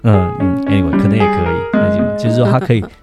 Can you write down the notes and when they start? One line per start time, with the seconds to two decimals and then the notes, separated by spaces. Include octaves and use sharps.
0.14 G#4
0.40 C#4
0.67 C#4
0.93 G3
1.20 G#4
1.46 A#4
1.74 G#3
1.99 G#3
2.26 D#4